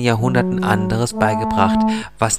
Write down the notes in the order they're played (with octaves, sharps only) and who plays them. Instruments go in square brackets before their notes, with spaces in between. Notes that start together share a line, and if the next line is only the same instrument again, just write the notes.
[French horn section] F#3
A3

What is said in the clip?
Jahrhunderten anderes beigebracht, was